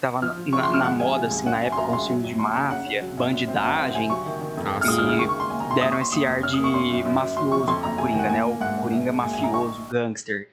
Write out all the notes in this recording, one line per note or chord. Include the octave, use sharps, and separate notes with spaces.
F3 F6
F3
C#3 C#6
C6
F3
F6
G#3 F#5
C3 G#5
C3
C#2
C#4 F#5
F#2 G#5
C6
F#2 A#5
G#3 C6
F#3
D#2
D#2 C6
C#3 A#5
C#4 F#5
C#4
F#3
A#1
F#2
C4
F#2 F#5
C4
C3 G#5
F#3 C#6
D#3
D#3
F2
G#3
F6
G#3 D#6
F6
C#3
F6
D#3 C#6
C#6
G#3
C6
D#2 G#5
A#5
G#3
C6
D#2 D#6
C#6
D#2
C6
D#2 D#6
F1
C#4 F6
D#6
A#3
C#6
C#4 C6
F#2
F#2
F#2
F#2 C6
F3 C#6
F2 C6
F#1 A#5
C3 G#5
D#3
F#5
A#3 G#5
A#3
G#2 F#5
A#3
A#1
G#3
A#2 G#5
G#5
A#1 A#5
D#4 C#6
D#4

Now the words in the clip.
tava na, na- na moda, assim, na época, com os filmes de máfia, bandidagem. Ah, sim. Deram esse ar de mafioso pro Coringa, né? O Coringa mafioso, gangster.